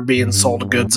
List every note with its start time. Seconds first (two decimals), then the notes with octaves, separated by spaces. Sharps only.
0.17 G#2
0.27 G2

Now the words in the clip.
being sold a goods